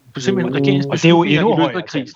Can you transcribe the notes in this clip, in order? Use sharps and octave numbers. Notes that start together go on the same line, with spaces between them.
B2
C#3